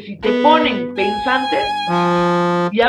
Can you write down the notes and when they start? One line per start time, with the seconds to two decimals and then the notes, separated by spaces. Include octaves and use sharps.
0.23 B3
0.97 G#5
1.88 F3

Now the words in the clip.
si te ponen pensantes, ya